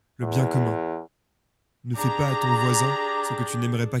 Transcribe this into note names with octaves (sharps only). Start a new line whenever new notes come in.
E2
D4 G4 G#4 A#5